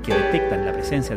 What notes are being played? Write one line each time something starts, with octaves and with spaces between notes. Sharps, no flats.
G4 G#4 B4 C#5 G5 A5